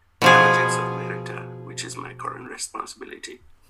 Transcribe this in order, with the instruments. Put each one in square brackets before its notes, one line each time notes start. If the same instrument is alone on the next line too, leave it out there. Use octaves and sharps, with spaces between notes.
[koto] B2 F3 G#4